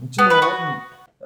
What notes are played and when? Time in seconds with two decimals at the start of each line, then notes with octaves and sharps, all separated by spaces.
0.19 B3
0.30 B4
0.42 F#4